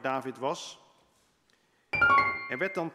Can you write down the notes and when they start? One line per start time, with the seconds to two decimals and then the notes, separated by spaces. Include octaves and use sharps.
1.93 D7
2.01 F6
2.10 C#6
2.18 C7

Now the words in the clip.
David was? Er werd dan